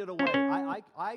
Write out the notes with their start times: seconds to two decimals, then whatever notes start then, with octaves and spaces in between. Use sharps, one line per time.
0.19 C#4
0.27 C5
0.34 C#4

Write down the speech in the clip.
it away. I, I, I